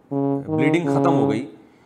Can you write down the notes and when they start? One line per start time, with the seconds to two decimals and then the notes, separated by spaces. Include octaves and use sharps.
0.11 C#3
0.48 D#3
0.85 C#3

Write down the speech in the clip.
بلیڈنگ ختم ہو گئی